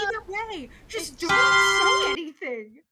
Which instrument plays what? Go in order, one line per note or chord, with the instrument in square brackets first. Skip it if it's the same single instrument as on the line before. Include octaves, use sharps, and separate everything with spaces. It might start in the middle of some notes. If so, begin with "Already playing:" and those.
[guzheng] G4 B4 [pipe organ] C6 [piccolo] F6